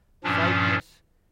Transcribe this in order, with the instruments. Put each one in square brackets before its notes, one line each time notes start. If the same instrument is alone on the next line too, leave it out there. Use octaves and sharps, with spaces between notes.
[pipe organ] G2 A#2 F3 C#4 D4